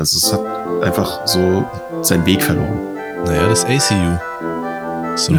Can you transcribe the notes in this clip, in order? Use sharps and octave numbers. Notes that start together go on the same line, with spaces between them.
A2 C4
F4 C5 E5
F2 A3
C4 F4
D4
F4 C5 G5
B3
F4 C5
E3 A3
D4 F4 B4 F5
D3 G4
D5 F5
G2 D4
A4 E5 G5
F2 C4
E4 A4 E5 G5
G4
B4 D5 G5
F4
B4 E5
E2 E4
G4 D5 G5
E2 D4
A4 E5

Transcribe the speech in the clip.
Also es hat einfach so seinen Weg verloren. Naja, das ACU. Hast du ja.